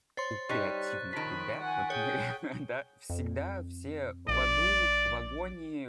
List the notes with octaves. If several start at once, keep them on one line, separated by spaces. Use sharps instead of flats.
C5 C#5 C6 A6
G3 D#4 C#6 F#6 B6
D#3 F3 B5 B6 D7
F#5 G#5
G#4 C#5 G5
F2
A#1 D5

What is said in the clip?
у креативных ребят, вот мы, да, всегда все в аду, в агонии,